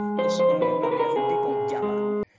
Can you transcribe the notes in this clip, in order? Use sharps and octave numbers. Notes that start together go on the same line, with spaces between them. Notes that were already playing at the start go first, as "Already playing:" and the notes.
Already playing: G#3
F2 C5
C5
D#3
B4
C3 A#4
B4
A#4
C3 G#4
C3
G#3